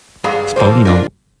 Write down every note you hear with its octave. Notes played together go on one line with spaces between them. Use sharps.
G2 G#4 F5 F#5 A#5 B5
E3 F3 A#3 C5
D4 F4 A#4